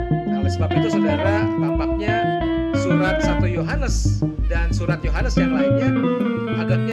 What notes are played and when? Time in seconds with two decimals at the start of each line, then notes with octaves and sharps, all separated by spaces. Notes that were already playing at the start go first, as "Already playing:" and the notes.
Already playing: A#1 F4
0.11 D#3
0.27 G#3
0.43 F#2
0.60 F#2
0.71 F4
0.76 D#3 E4
0.93 G#3 E4
1.09 F#2 D4
1.19 D#4
1.25 F#2 E4
1.42 A2
1.58 E3
1.75 B1
1.92 B1
2.08 A2 F4
2.24 E3
2.40 B1 E4
2.57 B1
2.73 G#2 C#4
2.90 E3 D4
3.07 A1 D#4
3.19 D#4
3.23 A1 D4
3.39 G#2
3.57 E3
3.73 A1
3.89 A1
4.05 G#2
4.22 D#3
4.39 A1
4.55 A1
4.71 G#2
4.89 D#3
5.04 A1
5.21 A1
5.37 F3 C4
5.54 G#3
5.59 C#4
5.70 A#2
5.81 C4
5.87 A#2
5.96 A#3
6.03 F3 B3
6.20 G#3 B3
6.25 A#3
6.37 A#2
6.47 A3
6.52 A#2
6.69 B2